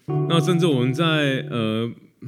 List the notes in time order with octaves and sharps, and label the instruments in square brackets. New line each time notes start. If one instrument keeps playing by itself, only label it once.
[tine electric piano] D3 E4 F#4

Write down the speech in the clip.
那甚至我们在呃